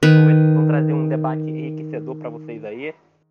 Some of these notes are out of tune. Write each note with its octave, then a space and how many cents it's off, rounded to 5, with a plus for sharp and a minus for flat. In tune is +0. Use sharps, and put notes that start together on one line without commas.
D#3 +0 B4 +0